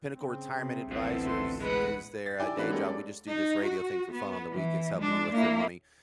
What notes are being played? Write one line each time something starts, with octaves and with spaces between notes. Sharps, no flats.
C#3 C4
C3
A1 D2 B3 C4 E4 F4 A4
C6
G#3 B3 B4 F#5
A6
D4 E4 G4 D5 G5 G#5
E3 A#3 C#4 D4 F#4 B4
G3 G#3 A#3 C#4 G4 A4
D5
D#4
F#4
B3
E3
G#3 D4
A#3 E4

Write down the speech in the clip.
Pinnacle Retirement Advisors is their uh, day job. We just do this radio thing for fun on the weekends, helping you with their money.